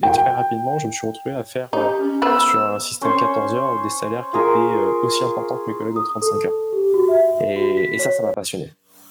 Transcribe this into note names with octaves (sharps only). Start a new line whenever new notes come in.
G5
D#4 G4
C#4
B3 B4 C5 E6
C#4 C5 C#5
F4 G#4 A#4
D#6
A4
G4
F#4
E5
F#4
B6
C#5